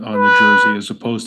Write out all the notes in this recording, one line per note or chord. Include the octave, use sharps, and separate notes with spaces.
B4